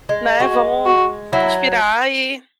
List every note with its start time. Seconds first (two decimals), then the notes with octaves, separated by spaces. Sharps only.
0.09 G#3
0.40 G#3 F#4
0.86 F#4
1.33 F#3 E4